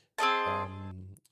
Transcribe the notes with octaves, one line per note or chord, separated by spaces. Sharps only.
C4 G#4 D#5 A5